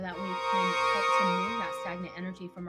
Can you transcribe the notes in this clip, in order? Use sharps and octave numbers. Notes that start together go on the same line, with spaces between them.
A#4 C5 A#5 C#6 D#6